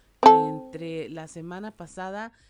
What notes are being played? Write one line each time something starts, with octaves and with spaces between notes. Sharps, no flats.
C4 A4